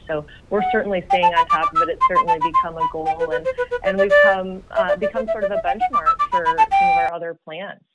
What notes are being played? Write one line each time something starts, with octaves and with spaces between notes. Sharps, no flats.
F#5
G5
A5
B5
D6
D6
E6
C6
C6
A5
B5
C6
B5
G5
B4
B4
C5
B4
B4
D5
D5
D5
E5
D5
D5
C5
E5
D5
E5
G5
F#5
D6
E6
D6
B5
B5
A5
G5